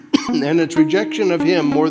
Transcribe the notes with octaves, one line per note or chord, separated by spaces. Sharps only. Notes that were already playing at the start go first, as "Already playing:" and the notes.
B3
D#4
D4
C4
C#4